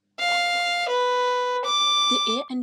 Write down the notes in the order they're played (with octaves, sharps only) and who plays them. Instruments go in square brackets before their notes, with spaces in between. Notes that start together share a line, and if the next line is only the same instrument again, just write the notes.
[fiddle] F5
B4
D6